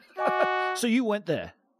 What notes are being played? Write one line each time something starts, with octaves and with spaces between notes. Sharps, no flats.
F#4 D#5 G#5 D6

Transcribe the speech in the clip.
So you went there.